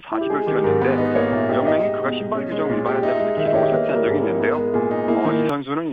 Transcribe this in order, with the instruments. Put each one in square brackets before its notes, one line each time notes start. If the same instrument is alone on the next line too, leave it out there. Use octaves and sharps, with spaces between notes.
[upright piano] E4
G4
[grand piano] G#3 [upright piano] G#4
[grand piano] D#3 [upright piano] G4
[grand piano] G#2 [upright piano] A#4
[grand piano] B3 [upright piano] A#4
[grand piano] D#4 [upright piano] B4
[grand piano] A#3 [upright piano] C#5
[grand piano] A#2 [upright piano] E5
[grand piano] G4 [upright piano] D#5
[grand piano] D#4 [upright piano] D#5
[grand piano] G#3
B2
B2
C#4
G#3
A#2
G4
[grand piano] D#4 [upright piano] E5
[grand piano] G#3
[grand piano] D#3 [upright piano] E5
[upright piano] D#5
[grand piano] G4 [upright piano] C#5
[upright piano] D#5
[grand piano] A#3 [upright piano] B4
[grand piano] G3
[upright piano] A#4
[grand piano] G#2 [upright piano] G#4
[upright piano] A#4
[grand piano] E4
[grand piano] B3 [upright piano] A#4
[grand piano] G#3
[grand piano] A#2 [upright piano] G#4
[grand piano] D#4
[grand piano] A#3 [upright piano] E4
[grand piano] D#3 [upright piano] D#4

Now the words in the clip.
40을 뛰었는데 어, 연맹이 그가 신발 규정을 위반했다면서 기록을 삭제한 적이 있는데요. 어, 이 선수는